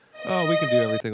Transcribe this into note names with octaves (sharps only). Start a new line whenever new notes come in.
D#5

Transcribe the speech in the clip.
oh, we can do everything.